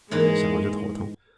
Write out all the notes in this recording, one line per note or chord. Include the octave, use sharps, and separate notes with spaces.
G#2 E3 G#3 A#3